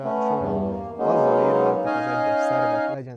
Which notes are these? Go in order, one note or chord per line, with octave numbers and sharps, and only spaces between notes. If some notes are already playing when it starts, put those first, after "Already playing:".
A3 B3 C#4
E2 G2
A#3
F#3 G#3 A#3 B3 C#4 D#4
C#4 D#4 D#5 F5 G#5